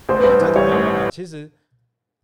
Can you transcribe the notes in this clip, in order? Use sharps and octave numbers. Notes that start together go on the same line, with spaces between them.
A1 C5
B4
G2 C5
E3
G3 C#5
A1